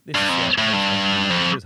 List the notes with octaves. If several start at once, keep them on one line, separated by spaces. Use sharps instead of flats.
G2
F2
A2
G2
F2